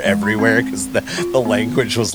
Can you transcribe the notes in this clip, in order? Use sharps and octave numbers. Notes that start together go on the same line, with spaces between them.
G#3
B5
C4
F4
B3